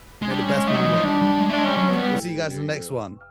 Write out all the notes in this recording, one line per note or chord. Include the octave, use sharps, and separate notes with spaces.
G#3
G3 D4
C#4
G#3
C#4
A3 D#4
F#3
E3
F3
G3 D4
G3
G#3
A3 D4
G#3
C#4
G3
F#3 C#4
B3
G3
B3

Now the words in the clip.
may the best man win. We'll see you guys in the next one.